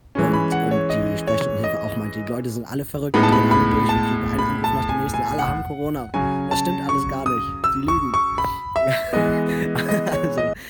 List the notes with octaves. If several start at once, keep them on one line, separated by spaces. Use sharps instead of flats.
E3 G#3 C#4
B5
F#5
C#5
D#5
C#5
D#5
A2 G#3 B3 D#4 B5
A5
B5
B5
A5
B5
A5
G#5
G#5
F#5
C#3 F#3 C#4 G#5
A5
C#6
D#6
E6
C#6
C#6
B5
E5
E3 G#3 B3 D#5
D#5
C#5
D#5